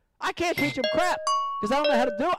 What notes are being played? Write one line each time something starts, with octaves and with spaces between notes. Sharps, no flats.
C7
D#5
C#6
D5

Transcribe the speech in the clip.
I can't teach them crap because I don't know how to do it.